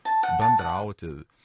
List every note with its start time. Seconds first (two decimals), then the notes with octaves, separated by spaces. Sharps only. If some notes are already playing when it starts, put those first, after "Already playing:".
0.05 A5
0.23 F#5
0.41 A5
0.59 F#5